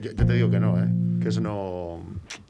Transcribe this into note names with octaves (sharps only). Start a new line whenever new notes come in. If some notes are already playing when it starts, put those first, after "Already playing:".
A#2 F3